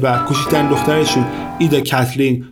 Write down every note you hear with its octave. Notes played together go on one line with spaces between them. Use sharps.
G2 E6
D6
D3 G3 B3 E4
G#5
G2 G#5
D3 G3 B3 E4 G5
E1